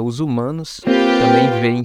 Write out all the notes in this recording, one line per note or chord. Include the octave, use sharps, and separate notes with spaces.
A#3 C4 F4 G4 B4